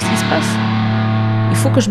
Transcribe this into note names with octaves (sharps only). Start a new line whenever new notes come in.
A2 F#3